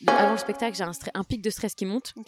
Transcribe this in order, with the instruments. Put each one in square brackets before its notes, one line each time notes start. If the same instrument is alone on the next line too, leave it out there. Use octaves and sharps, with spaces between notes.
[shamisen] C#4